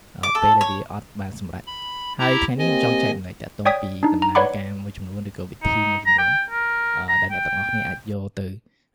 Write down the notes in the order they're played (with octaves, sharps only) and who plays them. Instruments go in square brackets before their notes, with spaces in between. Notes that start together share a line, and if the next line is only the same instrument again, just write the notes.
[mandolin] D6
A4
C#5
[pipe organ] B5
E4 G4 A#5
[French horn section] A#3 C4 G4 [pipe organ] D#5 G#5
[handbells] C#5 D5 G5 D#6 G#6 B6
D4 D#4
A#5
B4 C#5 D5 F#5 B5 D6
[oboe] D#4
A#5
G5
A#4
A#5
G5